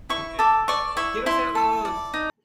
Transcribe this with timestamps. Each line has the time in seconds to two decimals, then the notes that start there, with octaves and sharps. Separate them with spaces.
0.09 E4 C#6
0.39 A4 D6
0.68 D5 C#6
0.97 E4 C#6
1.26 E4 C6
1.55 A4
1.85 D5
2.14 D#4